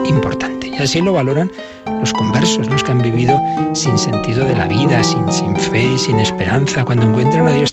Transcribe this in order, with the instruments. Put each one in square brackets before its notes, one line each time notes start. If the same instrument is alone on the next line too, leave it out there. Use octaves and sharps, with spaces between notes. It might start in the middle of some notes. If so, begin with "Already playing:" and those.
Already playing: [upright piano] C4 F#4 G4 [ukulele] B5
[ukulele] A4
D#5
G5
B5
A4
D#5
[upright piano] A3 [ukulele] G5
[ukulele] B5
[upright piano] A3
[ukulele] A4
[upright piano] A3 [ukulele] G4
[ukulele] D#5
[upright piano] E3
[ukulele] G5
[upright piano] D#3 [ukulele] D#4
[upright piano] F#3 [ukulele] G4
[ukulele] D#5
[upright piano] F#3 [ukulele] G5
[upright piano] E3
F#3
[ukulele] D#4
[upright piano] F#3
E3
[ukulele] G4
[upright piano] F#3 [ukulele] D#5
[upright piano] G3 [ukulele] G5
[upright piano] G3 [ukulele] D#4
[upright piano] F#3 [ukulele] A4
[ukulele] D#5
[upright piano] G3
[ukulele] D#4
[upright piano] A3 [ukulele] D#4
[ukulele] A4
[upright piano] B3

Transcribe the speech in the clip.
importante. Y así lo valoran los conversos, los que han vivido sin sentido de la vida, sin, sin fe, sin esperanza, cuando encuentran a Dios